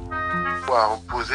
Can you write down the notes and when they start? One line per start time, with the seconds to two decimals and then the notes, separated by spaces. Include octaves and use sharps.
0.11 D#4 D#5
0.29 D#4
0.45 C#4
0.62 C4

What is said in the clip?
ou à reposer